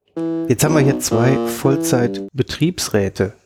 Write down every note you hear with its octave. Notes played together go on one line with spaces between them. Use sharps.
E3
B1
A#2
E3
G2